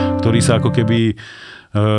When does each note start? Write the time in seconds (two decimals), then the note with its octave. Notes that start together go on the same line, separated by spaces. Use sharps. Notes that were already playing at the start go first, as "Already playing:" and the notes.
Already playing: F#2 C4 D4
0.33 C#3 F3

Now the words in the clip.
ktorí sa ako keby e,